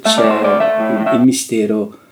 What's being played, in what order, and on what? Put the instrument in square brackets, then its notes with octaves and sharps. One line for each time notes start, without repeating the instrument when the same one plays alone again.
[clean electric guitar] A3 E5
D5
A3
C5
A3 D5
A3 E5
A2
A2
E5